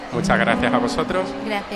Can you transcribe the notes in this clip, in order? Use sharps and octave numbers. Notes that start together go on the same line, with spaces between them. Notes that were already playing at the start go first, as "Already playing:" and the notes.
E3 G3
G#3 A#3 B3 C#4
C3 G#3 C#4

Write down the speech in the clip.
Muchas gracias a vosotros. Gracias.